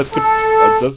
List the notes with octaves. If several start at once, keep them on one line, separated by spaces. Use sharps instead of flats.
A4